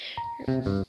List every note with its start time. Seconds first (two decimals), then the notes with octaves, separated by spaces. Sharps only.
0.17 A#5
0.48 C3
0.66 G2